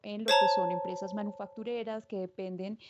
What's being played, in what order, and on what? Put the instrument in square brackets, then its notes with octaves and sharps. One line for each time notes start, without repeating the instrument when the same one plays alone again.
[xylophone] C5 C#5 A5 A#5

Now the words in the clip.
en lo que son empresas manufactureras que dependen